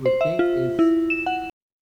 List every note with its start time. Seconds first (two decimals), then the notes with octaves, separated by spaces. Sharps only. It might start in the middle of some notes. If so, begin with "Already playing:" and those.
0.06 C5
0.21 E5
0.39 F4
0.79 E4
1.10 E7
1.26 F#5